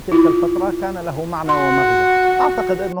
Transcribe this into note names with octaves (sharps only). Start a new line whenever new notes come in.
E4 F4
F#4 C6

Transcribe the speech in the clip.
تلك الفترة كان له معنى ومغزى. أعتقد أنه